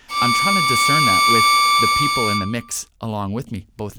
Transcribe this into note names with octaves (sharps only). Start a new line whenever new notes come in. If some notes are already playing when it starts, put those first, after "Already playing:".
D6 C#7